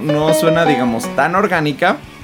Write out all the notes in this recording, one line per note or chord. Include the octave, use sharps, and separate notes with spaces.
D5
D#4 D#5
D#5
B3 G5
F#3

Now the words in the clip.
No suena, digamos, tan orgánica.